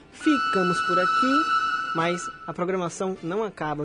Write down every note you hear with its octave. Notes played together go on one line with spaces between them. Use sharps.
E6 F#6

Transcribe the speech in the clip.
Ficamos por aqui, mas a programação não acaba.